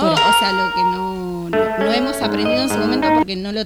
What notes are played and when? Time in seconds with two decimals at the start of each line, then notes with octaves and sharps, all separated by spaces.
0.17 A#4
1.53 A3
1.81 C#4
2.22 G#2
2.45 D#5
2.70 G#2
3.02 D#4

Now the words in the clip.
cultura. O sea, lo que no, no, no hemos aprendido en su momento porque no lo